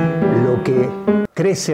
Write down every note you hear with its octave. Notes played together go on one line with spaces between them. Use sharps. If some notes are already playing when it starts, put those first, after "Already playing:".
Already playing: D#3 E3
G3
F#3
G3
G#3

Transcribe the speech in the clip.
Lo que crece